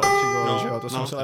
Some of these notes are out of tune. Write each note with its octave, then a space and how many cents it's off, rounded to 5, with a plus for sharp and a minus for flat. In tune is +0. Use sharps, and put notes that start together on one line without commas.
G4 +35